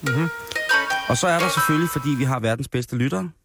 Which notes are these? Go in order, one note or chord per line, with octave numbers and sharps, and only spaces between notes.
A#4
D#5
C#4 A4 B5 G6
G5
A#3 C#4 D#4 G#5
B5 E6 G6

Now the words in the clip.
mm-hmm. Og så er der selvfølgelig, fordi vi har verdens bedste lytter,